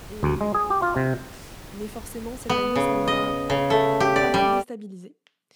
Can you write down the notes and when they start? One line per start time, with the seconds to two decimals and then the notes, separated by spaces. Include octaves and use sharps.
0.23 D2
0.41 G#3
0.54 G#4
0.70 G4
0.82 F4
0.96 C3
2.50 B3
2.76 C#3
3.08 D#5
3.50 C#3
3.70 A3
4.00 G4
4.16 D5
4.34 G3